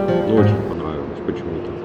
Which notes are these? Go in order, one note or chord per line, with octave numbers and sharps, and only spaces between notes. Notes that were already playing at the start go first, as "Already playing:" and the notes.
Already playing: G3
F3
G#2